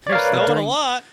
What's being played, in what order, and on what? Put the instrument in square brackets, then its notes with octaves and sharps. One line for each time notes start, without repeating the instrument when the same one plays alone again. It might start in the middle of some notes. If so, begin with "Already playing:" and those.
[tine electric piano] D5
C#5
F5
A#4
B4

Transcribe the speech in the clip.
They're selling during- a lot.